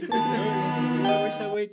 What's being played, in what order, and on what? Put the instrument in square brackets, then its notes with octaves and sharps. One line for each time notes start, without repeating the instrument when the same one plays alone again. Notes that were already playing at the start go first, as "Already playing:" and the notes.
[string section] D#3 B3 [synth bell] A5
[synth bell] D#5 G5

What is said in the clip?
le, le digo al güey esa güey